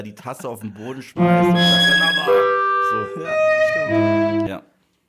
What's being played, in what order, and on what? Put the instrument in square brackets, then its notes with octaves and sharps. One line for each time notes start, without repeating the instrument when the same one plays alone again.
[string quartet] F3
G#6
[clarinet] G4 [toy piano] B4 B5 D#6
[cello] D#5
G#2 E4